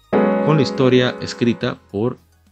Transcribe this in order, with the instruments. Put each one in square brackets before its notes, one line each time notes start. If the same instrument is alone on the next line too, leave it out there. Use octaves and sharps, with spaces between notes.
[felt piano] F#3 G#3 B3 C#4 G#4 A4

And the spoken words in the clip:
con la historia escrita por